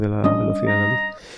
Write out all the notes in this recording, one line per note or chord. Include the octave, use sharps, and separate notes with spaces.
G3 C#4 D4 D#5
A#5